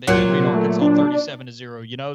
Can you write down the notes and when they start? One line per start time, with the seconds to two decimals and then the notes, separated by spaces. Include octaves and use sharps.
0.07 C#2 A#2 F#3
0.26 C3
0.54 A3
0.81 D4